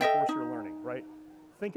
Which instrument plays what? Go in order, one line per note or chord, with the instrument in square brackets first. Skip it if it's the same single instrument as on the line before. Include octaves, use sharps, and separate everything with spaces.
[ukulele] A4 D#5 E5 G5
D#4